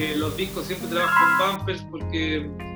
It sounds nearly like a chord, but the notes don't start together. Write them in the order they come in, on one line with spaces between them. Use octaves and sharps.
G#6 E6 F6 C6 B5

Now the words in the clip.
Eh, los discos siempre trabajo con bumpers porque